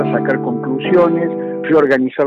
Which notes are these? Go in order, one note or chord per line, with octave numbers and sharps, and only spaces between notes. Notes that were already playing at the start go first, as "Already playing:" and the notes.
Already playing: D3 A3 E4 G4
E3 G3 B3